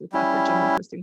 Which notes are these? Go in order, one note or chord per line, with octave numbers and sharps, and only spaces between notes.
G3 C#4 E4